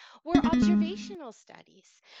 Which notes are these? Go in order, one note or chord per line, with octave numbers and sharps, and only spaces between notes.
C#4
A#3
B3
G#3